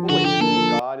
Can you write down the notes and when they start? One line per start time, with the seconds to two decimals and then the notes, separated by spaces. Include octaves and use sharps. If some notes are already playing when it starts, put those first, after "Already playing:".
Already playing: F3
0.09 D3 F#4
0.25 D3 G4
0.40 A#3 A4
0.56 F3